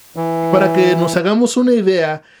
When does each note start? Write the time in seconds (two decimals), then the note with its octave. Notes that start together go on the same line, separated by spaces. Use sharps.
0.16 E3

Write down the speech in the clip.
Para que nos hagamos una idea